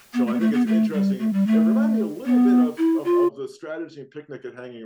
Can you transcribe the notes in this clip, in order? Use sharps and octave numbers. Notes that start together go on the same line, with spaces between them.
B3
A3
B3
A3
B3
A3
G3
A3
G3
A3
B3
E4
F4